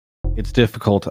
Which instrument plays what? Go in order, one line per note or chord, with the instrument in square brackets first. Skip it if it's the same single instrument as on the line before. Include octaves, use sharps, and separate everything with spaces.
[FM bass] F1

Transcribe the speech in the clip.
it's difficult.